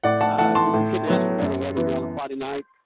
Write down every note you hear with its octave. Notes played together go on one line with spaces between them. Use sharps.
A2 D5 F#5
F#5 A5
E3 A3 F#5 A5
A5 C6
A2
F#3 B3
F#2
E3 B3